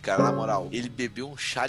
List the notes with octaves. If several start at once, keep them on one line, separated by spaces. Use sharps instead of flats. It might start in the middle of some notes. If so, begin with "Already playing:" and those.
C#3 G3 C#4 A4 C5 C#5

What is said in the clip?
cara, na moral, ele bebeu um chá